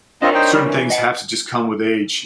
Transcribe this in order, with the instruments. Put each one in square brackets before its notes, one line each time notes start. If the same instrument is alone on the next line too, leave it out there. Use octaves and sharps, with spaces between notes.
[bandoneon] C4 F4 D#5 [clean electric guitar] D4 A#4 C#5
[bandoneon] D#4 C5 G5
G3
E3
[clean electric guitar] D#5 F#5